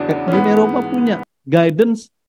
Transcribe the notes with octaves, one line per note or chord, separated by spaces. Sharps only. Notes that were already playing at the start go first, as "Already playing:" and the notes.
Already playing: E2 C#3 F#3 D4 F#4
C#4
G#2 E3 G#3 B3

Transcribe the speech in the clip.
Eh, Uni Eropa punya guidance